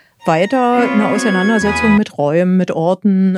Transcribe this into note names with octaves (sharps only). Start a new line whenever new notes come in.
A#5
B3 C4 F4 B4 C#5
F#4 G#6
E2 A#3 B4 G#5 B5 D#6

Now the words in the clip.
weiter in der Auseinandersetzung mit Räumen, mit Orten.